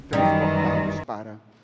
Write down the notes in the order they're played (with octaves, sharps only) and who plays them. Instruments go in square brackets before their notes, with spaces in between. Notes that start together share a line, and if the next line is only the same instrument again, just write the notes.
[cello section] F#2 D#3 E3 [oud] G3 D#4